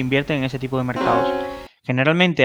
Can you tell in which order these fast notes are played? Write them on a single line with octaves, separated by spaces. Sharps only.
C4 F#3 C#4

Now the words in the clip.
invierten en ese tipo de mercados. Generalmente